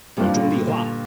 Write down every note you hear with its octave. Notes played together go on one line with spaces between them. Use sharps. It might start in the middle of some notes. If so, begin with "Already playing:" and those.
G2 C3 F3 G3 A#3 D4 F4
A#2 D3
A#2 D3
A#2 D3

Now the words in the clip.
呃中立化。